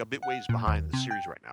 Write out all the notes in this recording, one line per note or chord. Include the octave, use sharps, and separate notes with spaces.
F#5
A#2
D#2
C3
G5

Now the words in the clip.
a bit ways behind the series right now.